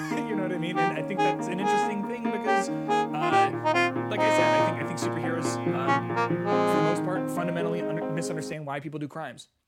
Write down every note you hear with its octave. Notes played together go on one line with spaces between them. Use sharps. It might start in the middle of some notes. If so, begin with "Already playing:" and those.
Already playing: D#3
A#3
D#3
D#3
D#3 G4
C#4
D#3 G#4
A#3
A#3 G#4
A#3
A#3
A#3
C#4 G4
D#3
A#3 G#4
D#3
F4
A#2 G4
A#2
D#4
C4 F4
A#2
C4 D#4
A#2
A#2
A#2
A#2
C4
A#2
F3
A#2 C#4
A#2
A#3
F3
G#3
C4
D#3
D#3
C4
D#4
G#3
D#4
C4
G#3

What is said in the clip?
you know what I mean? And I think that's an interesting thing because, uh, like I said, I think I think superheroes, um, for the most part, fundamentally under- misunderstand why people do crimes,